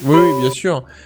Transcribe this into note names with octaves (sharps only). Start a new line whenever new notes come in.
G4 C#5 B5